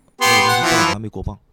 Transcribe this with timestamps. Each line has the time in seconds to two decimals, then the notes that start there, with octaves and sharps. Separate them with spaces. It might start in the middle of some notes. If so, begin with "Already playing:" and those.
0.21 B3 G4 C6
0.48 F#5
0.62 E3 F3